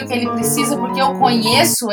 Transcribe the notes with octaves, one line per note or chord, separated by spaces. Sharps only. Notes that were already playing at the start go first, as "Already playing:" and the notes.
Already playing: G#2
A#3
A#3 D6
D3
A#3 D6
F#3
A#5
F#3 B5
F#3
D3
D3
B5
A#2 A#5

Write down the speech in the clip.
o que ele precisa porque eu conheço